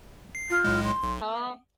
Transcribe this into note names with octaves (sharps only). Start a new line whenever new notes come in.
C7
F4
B1 A2 G#3
C6
B1